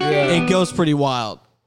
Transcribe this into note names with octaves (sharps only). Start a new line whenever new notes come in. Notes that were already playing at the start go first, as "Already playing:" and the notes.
F#4
G4
D4
B3